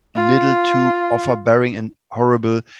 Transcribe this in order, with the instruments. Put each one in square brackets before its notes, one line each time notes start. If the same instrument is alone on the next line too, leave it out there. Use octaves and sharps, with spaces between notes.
[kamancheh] F4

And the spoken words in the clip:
little to offer bearing and horrible,